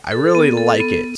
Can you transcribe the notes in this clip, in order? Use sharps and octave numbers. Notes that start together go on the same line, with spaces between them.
A4
B3
A4
B3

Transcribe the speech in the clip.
I really like it.